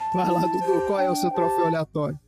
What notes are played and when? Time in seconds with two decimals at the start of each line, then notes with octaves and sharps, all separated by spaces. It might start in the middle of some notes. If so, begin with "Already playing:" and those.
Already playing: A5
0.24 E4
0.59 G4 C5
0.96 D4 G5
1.32 G4 C5 A5